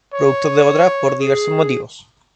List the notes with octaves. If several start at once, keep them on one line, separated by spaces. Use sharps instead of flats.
C#5
G#4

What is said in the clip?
productos de otra por diversos motivos.